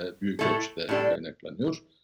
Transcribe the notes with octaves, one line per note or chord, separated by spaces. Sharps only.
A2 A3 E4 A4
A2 G3 D4 A4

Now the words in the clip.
büyük ölçüde kaynaklanıyor.